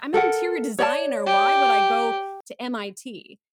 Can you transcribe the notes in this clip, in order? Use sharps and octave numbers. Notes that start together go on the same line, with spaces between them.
A4 A#4 F#5
C#5 D5 A5
G4